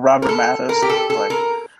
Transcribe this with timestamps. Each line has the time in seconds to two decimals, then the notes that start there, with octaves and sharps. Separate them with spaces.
0.22 A#4
0.29 A4
0.69 A#4
0.82 G4
0.89 A4
1.10 A4
1.30 A#4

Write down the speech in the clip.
Robert Mathis, like,